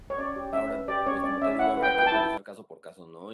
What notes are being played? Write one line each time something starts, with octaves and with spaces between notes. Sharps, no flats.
C#5
C#4 D5
G4
C#4 E5
B4
G4 D5
C#4 C#5
C#4 D5
C#4 E5
E4 F#5
B4
G5
B4 G5
A5
E4